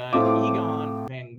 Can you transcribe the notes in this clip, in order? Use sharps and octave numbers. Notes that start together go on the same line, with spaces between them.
A2 A3 C4 F4 D6